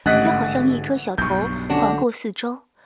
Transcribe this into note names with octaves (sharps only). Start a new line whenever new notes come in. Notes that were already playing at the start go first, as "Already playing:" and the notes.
A1 G#2 D3 E3 D#5 F#5 F#6 B6
B1 G2 C#6 G6
D3 C#4 D4 F#4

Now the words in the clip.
又好像一颗小头环顾四周，